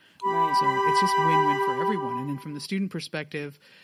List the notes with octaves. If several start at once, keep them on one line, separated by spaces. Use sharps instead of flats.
G4 B5